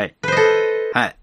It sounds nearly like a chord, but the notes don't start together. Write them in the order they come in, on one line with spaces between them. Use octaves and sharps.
B4 C5 D#5 A4